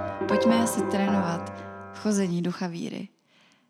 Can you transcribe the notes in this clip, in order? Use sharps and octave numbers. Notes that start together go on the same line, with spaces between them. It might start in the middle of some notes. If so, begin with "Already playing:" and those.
Already playing: G2 D#5
G3
C5
G2
G3
G2